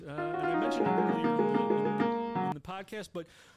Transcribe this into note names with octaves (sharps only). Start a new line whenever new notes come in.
F4
F#4
F4
D#4
C#4
G#3
F#3
G#3
A#3
A#3
G#3
A#3
G#3
G#3
A#3
F#3